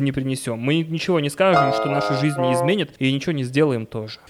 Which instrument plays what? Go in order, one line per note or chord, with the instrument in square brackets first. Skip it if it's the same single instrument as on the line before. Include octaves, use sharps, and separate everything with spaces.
[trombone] A2 [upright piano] F5 D#6
[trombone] G#2
F3